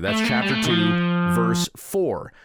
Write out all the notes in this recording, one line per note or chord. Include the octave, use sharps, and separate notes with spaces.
A3
A#3
A3
G3
A3
D#3
F3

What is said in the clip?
That's chapter 2, verse 4.